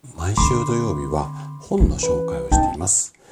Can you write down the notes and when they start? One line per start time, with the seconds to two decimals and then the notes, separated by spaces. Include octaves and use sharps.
0.37 D3 C4 B5 C6 D6
1.80 E3 C#4
2.03 B4
2.51 B3 C#4 D#4 G5 A5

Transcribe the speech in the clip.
毎週土曜日は本の紹介をしています。